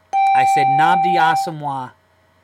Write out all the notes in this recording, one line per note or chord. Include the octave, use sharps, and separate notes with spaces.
G5